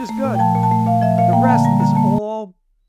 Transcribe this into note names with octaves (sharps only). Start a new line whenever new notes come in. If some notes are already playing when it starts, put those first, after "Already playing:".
Already playing: A#5
A3
A#2
G5
F3 A5
A#2
A5
A3
A#2 F5
F3 E5
A#2 F5
A#3 G5
A#5
D3 A5
G3 A#5
D3 A#5
A#3 A5